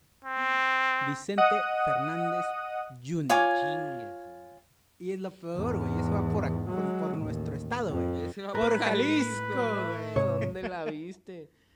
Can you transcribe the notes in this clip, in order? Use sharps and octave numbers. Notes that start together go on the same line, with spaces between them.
C4
D#5 F#5 D#6
F4 C#5 G#5 D6
E2 G#2
F#3 G#3
A1 D#2
F2
A2 A#4 B4
G#2 C3 C#5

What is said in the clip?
Vicente Fernández Jr. Madre. Y es lo peor, güey. Ese va por, por, por nuestro estado, güey. Ese va por Jalisco, ¿no? güey. ¿Dónde la viste?